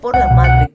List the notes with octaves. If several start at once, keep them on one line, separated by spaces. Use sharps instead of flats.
C2 F#5
B2
F#5